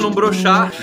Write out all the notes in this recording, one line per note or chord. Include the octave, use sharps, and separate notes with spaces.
F#3